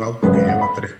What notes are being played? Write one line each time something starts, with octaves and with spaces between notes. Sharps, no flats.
G#1 F#2 C#3 G#3 B4
B4
F#5
B5